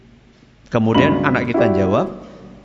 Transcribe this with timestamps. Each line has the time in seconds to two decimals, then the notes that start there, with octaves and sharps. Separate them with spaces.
0.95 G1 C#2 F#3 B5 F#7
1.54 E4 F#4 G4 D5